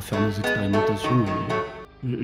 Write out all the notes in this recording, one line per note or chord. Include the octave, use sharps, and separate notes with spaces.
F#3 A3
G#3 B3
F#3 A3
D#3 F#3
D#3 F#3
F#3 A3